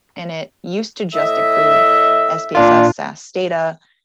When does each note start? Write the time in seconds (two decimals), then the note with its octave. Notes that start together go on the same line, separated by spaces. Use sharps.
1.14 A2 D#5 E5
2.55 A#2 D4 F4